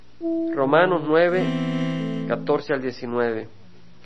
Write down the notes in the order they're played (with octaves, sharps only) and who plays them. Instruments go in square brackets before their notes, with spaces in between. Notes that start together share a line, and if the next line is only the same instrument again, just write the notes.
[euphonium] E4
D#3
[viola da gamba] E3 C4 [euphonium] B3
[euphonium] A3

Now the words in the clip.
Romanos 9, 14 al 19.